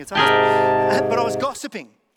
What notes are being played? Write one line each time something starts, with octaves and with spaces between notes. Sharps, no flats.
G#2 C3 G4 G#4 A#4 A5